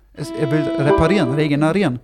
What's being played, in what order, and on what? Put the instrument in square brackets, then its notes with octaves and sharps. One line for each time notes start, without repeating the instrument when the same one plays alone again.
[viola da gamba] E4
[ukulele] D4 G4 B5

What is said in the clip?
Es, er will reparieren, regenerieren.